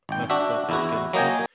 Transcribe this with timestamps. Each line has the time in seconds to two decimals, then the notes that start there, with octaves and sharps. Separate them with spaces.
0.09 G#1 G5
0.30 D4 F#4 E5
0.69 E2 E4 F#4
1.13 F#3 A#3 D#5 G5 G#5